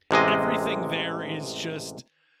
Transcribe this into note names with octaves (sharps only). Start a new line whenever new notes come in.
A1 C3 G#3 D#5